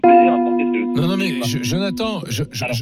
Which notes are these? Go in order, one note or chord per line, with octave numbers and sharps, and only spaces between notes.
B3 F4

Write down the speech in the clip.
plaisir à porter ce. ce non, non, mais je- Jonathan, je, je, Alors.